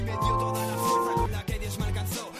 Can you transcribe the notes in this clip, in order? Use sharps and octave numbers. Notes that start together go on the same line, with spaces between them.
F3 A3 C4 F5
G5
A5
A2 F3 C4 A#4
A#4